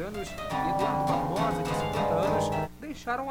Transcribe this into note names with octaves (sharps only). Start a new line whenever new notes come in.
F5
E5
D#5
F2 D3 G3 D5
F2 D3 G3
E2 C#3 F3
E2 C#3 F3 F#5
F#5
G2 D3 F3 G#3 F#5
F5
G2 D3 F3 G#3
G2 D#3 G#3
D#3 E5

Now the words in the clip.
anos, e Eduardo Barbosa, de 50 anos, deixaram